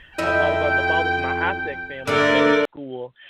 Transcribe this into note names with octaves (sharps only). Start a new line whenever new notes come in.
F2 E4 D#5 G5
D3 A3 A#3 A#4 D5